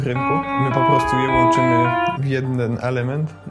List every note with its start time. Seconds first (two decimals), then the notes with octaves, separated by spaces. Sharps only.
0.16 C#4
0.43 C#4
0.71 E4
0.99 G#4
1.28 E4
1.55 E4
1.85 F4